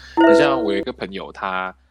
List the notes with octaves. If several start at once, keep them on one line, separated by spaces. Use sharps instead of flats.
E4 B4 C5 E5